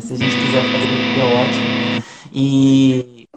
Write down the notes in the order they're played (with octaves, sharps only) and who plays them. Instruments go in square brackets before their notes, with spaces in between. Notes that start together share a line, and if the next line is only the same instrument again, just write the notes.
[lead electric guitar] A2 B3